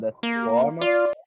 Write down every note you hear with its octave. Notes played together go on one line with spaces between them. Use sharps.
A#3
F4 D5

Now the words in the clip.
dessa forma.